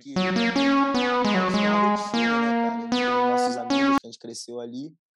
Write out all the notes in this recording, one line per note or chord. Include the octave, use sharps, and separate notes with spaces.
F#3
A#3
C#4
B3
G#3
F#3
G#3
A#3
B3
C#4